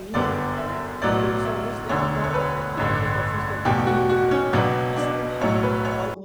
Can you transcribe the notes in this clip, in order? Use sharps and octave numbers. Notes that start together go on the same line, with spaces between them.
G1 F#2 D3 G3 B3 D5
E5
B1 A2 F#3 B3 D5
E5
E1 D2 D3 C#5
C#5
B4
A1 G2 D3
E2 B2 A3 G4
F#4
F#4
C#4
C#2 B2 F#3 B3 D4
D4
B1 A2 F#3 C#5
B4
C#5